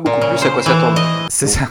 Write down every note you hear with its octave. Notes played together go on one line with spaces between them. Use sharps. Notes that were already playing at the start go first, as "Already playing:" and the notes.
A#2
C#3
C5
E3
D#5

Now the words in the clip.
beaucoup plus à quoi s'attendre. C'est ça.